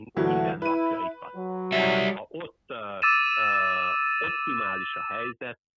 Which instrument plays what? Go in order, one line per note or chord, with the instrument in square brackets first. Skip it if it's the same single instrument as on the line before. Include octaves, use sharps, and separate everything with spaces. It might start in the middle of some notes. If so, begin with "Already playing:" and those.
[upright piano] D2 E3 F#3 [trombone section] A3 F#4
[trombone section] E4 [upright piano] B4 D#7
[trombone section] F#3
[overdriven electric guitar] G3 E5
[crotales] D6 E6 A6 D#7 E7